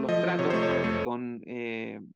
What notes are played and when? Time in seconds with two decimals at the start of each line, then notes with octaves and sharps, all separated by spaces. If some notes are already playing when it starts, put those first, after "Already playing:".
Already playing: A3
0.09 F3 D#5
0.24 F3
0.39 C3 C#5
0.50 A3 C5
0.63 C#5
0.69 F2
0.84 A3